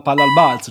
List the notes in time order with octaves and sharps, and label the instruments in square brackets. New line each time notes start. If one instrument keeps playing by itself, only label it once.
[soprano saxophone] B5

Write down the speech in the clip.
palla al balzo,